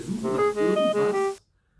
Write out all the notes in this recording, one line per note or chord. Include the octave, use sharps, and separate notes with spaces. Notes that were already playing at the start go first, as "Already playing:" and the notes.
C3
G#4
G#3
D#5
G#3
G4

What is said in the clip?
Suche nach irgendwas